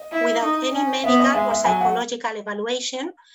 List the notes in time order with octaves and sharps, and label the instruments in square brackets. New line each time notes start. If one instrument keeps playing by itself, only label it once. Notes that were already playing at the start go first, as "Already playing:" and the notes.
Already playing: [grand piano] D#5
[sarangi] E4
D#4
C#4
[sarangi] B3 [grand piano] E5
[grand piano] D#5
[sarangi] G#3 [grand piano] E5
[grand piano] E5
[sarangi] F#3 [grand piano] G#5
[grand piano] F#5